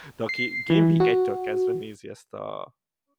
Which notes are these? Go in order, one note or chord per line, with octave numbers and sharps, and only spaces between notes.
C7
E3
F#4